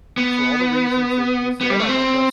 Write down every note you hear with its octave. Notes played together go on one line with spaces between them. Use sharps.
B3
B3
G3
A3
C4